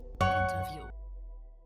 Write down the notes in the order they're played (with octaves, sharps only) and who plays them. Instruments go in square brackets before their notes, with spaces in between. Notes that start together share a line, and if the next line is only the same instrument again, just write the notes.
[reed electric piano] F#2 [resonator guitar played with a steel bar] C#5 [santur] F#5